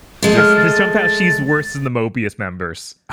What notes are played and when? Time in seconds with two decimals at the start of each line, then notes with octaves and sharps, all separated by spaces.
0.22 F3 G#3 A3
0.38 F6
0.57 A6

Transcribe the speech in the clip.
Yes, this, somehow she's worse than the Mobius members.